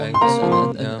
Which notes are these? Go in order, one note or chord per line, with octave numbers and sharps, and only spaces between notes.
C6
A#3 A#5
F3
C6